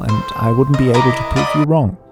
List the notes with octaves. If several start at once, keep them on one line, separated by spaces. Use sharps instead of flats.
C5
D#5
E4 D#5 A#5 D6
D5 D#5 B5 D#6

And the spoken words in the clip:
and I wouldn't be able to prove you wrong.